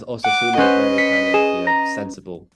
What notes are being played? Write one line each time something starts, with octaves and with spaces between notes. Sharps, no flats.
F#5 D6
C#4 B4 C5 D#5
B6 C#7
G#4 E7
A#5